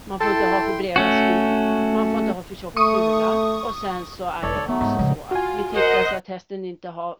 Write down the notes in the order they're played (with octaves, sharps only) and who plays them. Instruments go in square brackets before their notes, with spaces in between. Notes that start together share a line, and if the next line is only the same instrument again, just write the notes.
[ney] E4 [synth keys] A4 [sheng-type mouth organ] G5 C6 [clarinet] A5
[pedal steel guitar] A3 C#4 F#4
[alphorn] A3 [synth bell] C#6 D#6
[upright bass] E1 E3 [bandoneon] A4 C#5 D5
[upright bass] D#3
[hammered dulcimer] F#3 [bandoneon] A3 [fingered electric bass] B3
[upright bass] G#2 [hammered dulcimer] D#4
[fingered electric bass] A2 F3 G#3 [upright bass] C#3
[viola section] F4 [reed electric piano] F#4 G#5
[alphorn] A#4 [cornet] C5 [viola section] D#5 F#5